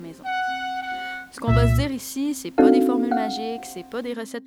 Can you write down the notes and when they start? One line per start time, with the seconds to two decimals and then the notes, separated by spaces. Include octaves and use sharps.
0.25 F#5
0.82 F#5
1.47 C2 A#2 E5
2.58 C4 D4 D#4 F#4 A4 F5
3.11 F5 F#5